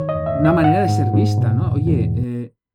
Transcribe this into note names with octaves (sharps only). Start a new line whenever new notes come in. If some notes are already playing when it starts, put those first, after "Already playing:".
Already playing: D#3 C#5
D#5
E2
E5
E2
E5
G#2 F#5
G#2
G#2
B2
E2
E2